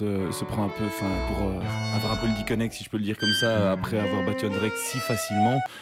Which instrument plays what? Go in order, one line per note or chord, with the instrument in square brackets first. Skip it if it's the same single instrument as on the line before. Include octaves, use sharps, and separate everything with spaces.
[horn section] D3 F#3
E4 A4
[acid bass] B1
[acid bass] A2 [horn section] A3 C5 F#5
[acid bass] F#1
[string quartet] G6
F#2
C4
A#4
E5
F#5